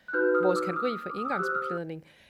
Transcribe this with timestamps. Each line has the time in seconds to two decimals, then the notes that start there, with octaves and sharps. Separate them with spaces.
0.08 F#6
0.13 D#4 F#4 B4 F6 G6
0.34 D#6 F6
0.56 D6 E6
0.76 D#6 F6
1.10 D6
1.18 D#6
1.25 E6
1.32 F6
1.39 G4 C5 E6 F#6
1.55 D#6 F6